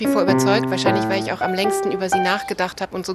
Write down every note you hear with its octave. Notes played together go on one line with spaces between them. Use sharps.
C#4
C3
A2
F#5
G4
G5